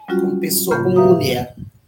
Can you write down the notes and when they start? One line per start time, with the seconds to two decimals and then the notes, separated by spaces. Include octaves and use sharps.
0.08 F#3 G3 C#4 F4 F#4
0.71 A2 C#3 A#3 F4 B5 G6
0.96 G4 B4 E5 F5 A#5 D#6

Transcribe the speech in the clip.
como pessoa, como mulher,